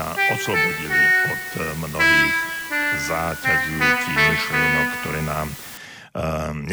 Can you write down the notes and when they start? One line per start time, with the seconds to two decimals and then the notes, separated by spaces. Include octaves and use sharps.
0.18 G4
0.54 A4
0.91 F#4
2.00 E4
2.71 D4
3.45 C4
3.81 B3
4.17 A3
4.53 B3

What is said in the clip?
ja oslobodili od e, mnohých záťažujúcich myšlienok, ktoré nám uh,